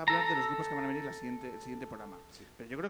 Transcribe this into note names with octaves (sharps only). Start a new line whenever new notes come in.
A4 A#5